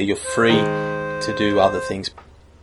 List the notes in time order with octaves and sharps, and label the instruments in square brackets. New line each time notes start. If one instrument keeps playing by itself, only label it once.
[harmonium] C5
[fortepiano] D#3 G#3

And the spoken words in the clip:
You're free to do other things.